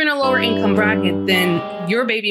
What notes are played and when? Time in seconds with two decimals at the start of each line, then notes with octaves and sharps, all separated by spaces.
0.23 G2 E4
0.74 F#2
1.31 G#3 G4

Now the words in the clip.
in a lower income bracket, then your baby